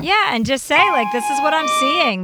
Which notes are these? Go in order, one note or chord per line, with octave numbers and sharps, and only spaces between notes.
G#5 C6 D7
G#5
D#5 D6